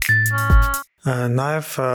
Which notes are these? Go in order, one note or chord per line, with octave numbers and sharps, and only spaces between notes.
A2 A6
C#4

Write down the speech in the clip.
նաև